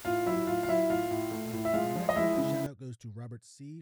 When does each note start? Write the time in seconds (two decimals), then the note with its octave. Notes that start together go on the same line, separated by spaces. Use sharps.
0.05 A2 F4 F5
0.26 F#3 E4 E5
0.47 A2 F4 F5
0.63 F5
0.68 F#3 E4 E5
0.90 A2 F4 F5
1.11 A2
1.31 A3
1.53 A2
1.65 E5
1.73 G#3 F4 F5
1.96 F3
2.09 D#5
2.16 G#3 E4 E5
2.38 C#3